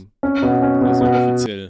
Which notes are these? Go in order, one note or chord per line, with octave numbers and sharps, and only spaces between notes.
C#4
B2
C#4
B2
B2